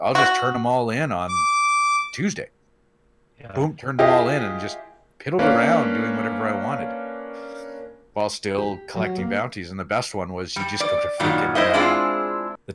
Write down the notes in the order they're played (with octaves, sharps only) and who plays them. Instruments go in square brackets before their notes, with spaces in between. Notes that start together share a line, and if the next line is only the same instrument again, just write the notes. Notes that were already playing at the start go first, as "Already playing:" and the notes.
[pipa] F#4
[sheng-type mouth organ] D6
[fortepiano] E4 F4 G4 G#4 D#5
[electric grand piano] A#3 C#4 D4 B4 C#5 F5
[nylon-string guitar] G4
F#3
A#3
[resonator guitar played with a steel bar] G3
D5
G2 A#2 D#3 F#3 G3
E4 C5 D#5 E5
G#3 C4 D4 E4 F4 G#4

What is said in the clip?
I'll just turn them all in on Tuesday. Yeah. Boom, turned them all in and just piddled around doing whatever I wanted, while still collecting bounties. And the best one was you just go to freaking. Uh, the